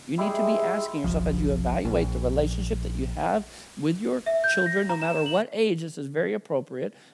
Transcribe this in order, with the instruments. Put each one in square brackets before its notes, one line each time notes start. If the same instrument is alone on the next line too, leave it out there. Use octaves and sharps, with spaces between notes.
[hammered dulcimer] G3 G#3 E4 G#4
[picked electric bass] F#1 B1 F3
A#1
[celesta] E5
G6
A#6
A#5
E7
F#7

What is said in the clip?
You need to be asking yourself as you evaluate the relationship that you have with your children, no matter what age, this is very appropriate